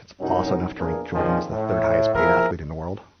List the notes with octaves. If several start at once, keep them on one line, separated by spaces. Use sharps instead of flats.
C2 F#2 F#3 C#4 D#4
A#1 E2 A#3 D4 G#4 A#4
F2 A#2 D#3 F3 C#4 G#4
A2
B2 F3 A#3 E4 G#4 A#4